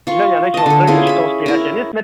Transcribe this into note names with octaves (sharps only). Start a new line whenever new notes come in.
F4 C#6
D#5 A5
D3 A4
C#4 E4 F4 G#4
E5 B5
E4 A#4